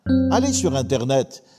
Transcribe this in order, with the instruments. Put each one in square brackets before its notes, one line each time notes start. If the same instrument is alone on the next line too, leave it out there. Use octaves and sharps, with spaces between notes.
[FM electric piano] F#2 C4